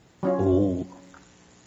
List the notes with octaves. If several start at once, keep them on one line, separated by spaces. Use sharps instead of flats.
F#3 C#4 F4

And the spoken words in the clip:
おお。